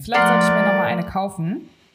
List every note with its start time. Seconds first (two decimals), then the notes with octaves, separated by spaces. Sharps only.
0.14 F3 A3 A#4 D5 F#5 C6